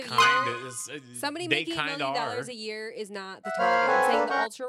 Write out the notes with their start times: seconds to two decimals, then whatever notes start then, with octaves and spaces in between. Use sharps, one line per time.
0.18 C6 D#6 F#6
3.45 E5 F#5
3.59 A#3 C5 C#5 F5 B5 F6
3.87 C4 A4 B4 C#5 F#5 G#5
4.12 A#3 D4 A4 B4
4.30 C#4 A#4 F#5 A#5 C#6 G6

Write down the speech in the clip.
a kinda year. is- uh, Somebody making a kinda million dollars a year is not the target. I'm saying the ultra